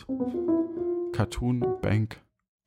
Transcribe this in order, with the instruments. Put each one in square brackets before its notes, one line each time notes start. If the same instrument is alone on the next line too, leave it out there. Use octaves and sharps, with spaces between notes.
[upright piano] C4
B3
F4
E4
F4
F#4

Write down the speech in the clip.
der? Cartoon Bank